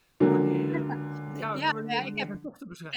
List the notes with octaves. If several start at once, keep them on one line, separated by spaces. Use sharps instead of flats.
C#2 D3 F#3 A#3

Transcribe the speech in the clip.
wanneer je, ja, Ja, wanneer, ik heb- tochten beschrijft.